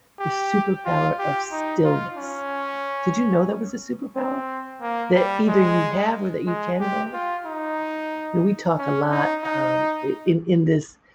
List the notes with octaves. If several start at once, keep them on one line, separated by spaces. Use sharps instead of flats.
G4
F4
G4
D#4
F4
C#4
C4
A#3
G3
G#3
G#3
G4
F4
D#4
C#4
D#4
D#4